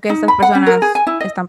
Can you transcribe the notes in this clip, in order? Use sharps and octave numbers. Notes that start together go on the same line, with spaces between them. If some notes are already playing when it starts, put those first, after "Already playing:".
D#4
B5
F#5
C#4
A#4
G#4
G#5
E4
D#5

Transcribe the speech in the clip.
que estas personas están